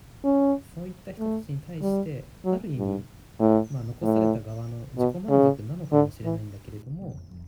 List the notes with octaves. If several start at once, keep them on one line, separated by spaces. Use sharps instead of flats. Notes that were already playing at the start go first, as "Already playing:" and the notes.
C#4
A3
G3
F#3
G2
A2
A2
B2
C#3
D3
E3